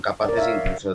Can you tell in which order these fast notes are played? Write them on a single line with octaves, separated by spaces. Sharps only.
D5 A#4 C#5 E5 F5